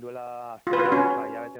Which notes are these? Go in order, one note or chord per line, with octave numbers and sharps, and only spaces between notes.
F4
B4
F4
F#4
C#4